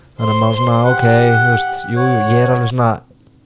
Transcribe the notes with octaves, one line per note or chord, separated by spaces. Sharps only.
C5 C6
G4 F#5
C#5 F#5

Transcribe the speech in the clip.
þannig að maður svona, ok, þú veist jú, jú, ég er alveg svona